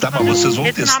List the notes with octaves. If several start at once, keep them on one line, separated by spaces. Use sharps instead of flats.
G#2 F4